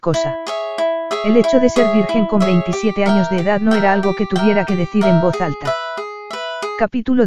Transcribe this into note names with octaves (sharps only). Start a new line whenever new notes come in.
E4
G#4 C#5 E5
E4
G#4 C#5 E5
E4
G#4 C#5 E5
E4
G#4 C#5 E5
G4
A#4 E5 G5
G4
A#4 E5 G5
G4
A#4 E5 G5
G4
A#4 E5 G5
G#4
B4 E5
G#4
B4 E5
G#4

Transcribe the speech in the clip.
cosa. El hecho de ser virgen con 27 años de edad no era algo que tuviera que decir en voz alta. Capítulo